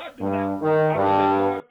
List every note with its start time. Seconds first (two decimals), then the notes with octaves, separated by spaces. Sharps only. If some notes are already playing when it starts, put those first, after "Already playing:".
0.20 G2
0.62 D#3
0.95 G2